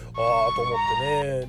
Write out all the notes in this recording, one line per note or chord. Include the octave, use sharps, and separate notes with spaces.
C#6
A#5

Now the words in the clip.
ああと思ってね。